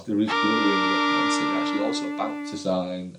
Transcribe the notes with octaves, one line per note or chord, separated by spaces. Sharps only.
D4 A#4 D6